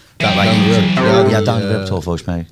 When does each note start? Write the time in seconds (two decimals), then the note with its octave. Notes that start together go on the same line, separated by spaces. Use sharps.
0.21 E3 F#3 G5
0.97 C3
1.25 A4